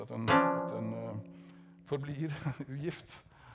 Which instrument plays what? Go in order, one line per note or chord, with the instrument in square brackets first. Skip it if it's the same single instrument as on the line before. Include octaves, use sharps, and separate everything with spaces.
[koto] E3 F3 C#4 D4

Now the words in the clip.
at en, at en uh, forblir ugift.